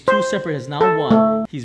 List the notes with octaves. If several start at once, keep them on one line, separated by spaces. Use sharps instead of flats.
C5
A4
A3